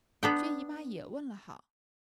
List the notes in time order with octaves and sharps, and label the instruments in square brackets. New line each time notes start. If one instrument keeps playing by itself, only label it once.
[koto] B3 D4 G5